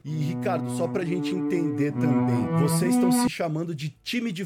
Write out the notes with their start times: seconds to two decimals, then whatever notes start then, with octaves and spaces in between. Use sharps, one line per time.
0.10 B2
1.01 D3
1.93 B2
2.40 E3
2.85 B3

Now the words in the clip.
E Ricardo, só para a gente entender também, vocês estão se chamando de time de